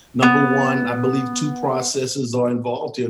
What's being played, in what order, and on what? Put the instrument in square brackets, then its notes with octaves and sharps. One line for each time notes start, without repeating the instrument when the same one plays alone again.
[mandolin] B3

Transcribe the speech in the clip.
number one, I believe two processes are involved here.